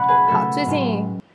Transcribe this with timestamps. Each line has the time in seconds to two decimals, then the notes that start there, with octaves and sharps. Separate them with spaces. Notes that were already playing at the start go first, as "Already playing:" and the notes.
Already playing: B2 F#3 A3 C#4 F#5 B5
0.08 G#4 B4
0.28 B2 F#3 A3 C#4 A4
0.66 A2 G#3 C#4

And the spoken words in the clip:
好，最近